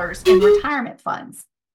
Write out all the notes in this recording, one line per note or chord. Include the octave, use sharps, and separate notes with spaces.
F#4
G#4